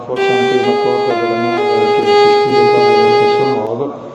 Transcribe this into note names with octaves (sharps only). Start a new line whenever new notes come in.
G4
G#4
F4
G#4
G#4
G#4